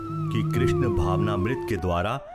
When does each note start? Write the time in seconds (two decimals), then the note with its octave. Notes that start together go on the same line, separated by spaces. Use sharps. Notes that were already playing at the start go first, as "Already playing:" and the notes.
Already playing: G#2 E4
0.09 D#3
0.32 D#3
0.55 F#2 F4
0.78 F#2
1.02 D#3